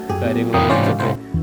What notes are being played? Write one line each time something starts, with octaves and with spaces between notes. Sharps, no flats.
F#2 G4 G#4
B3
F2 C3 E3 A#3 G5 D#6
D2 G#2 C#4 C5 D5 F5
C2 C5